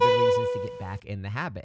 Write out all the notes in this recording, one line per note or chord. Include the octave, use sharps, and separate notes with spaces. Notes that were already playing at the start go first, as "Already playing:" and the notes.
Already playing: B4